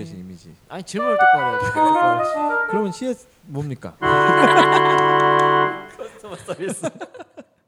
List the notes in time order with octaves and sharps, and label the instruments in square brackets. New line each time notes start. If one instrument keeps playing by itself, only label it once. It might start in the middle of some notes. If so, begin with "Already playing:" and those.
[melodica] D5
F#5
B5
B4
D#4
F4
D#5
D4
A#4
A4
[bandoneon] D3 G3 E4 F#4 C6 F#6